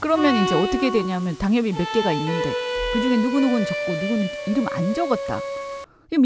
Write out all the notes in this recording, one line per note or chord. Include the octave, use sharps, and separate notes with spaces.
F#4
A4
B4
D5
C#5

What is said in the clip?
그러면 이제 어떻게 되냐면 당협이 몇 개가 있는데 그 중에 누구 누구는 적고 누구는 이름 안 적었다. 그럼